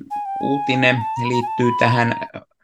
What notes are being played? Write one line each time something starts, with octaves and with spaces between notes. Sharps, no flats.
G#5
G5
G#5
A#5
A5
A#5
B5
A#5
G#5
A5
B5
A#5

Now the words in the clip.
uutinen liittyy tähän